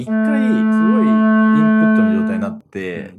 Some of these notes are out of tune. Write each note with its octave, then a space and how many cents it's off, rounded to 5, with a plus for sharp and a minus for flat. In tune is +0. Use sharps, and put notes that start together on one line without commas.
A3 -15